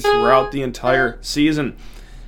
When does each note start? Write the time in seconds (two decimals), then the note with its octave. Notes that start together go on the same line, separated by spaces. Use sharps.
0.04 G#4
0.86 F4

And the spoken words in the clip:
throughout the entire season.